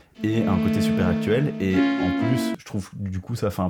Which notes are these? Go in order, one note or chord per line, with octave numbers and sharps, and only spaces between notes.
D#3 A3
C#4 F4
A#3 E4